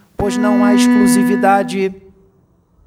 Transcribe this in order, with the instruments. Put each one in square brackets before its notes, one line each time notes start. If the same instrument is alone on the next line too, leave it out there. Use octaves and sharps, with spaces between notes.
[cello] B3